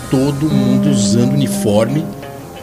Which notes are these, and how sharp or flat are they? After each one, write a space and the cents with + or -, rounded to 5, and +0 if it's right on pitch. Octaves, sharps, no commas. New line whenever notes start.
G3 +35